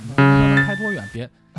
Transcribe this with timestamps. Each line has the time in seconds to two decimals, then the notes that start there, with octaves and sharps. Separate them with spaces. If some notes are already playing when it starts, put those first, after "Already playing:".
0.18 C#3
0.57 A6